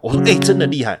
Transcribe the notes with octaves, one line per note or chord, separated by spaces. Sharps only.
C#3 F#3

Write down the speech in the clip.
我说哎，真的厉害！